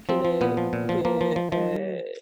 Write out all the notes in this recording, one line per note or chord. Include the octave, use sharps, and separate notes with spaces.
F3 C4
F3
A#2 B3
F3
A#2
F3
F3 A#3
F3
F3
F3